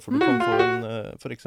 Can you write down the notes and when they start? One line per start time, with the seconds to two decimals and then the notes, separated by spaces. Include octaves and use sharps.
0.21 F#4
0.40 F4
0.52 G4
0.59 F#4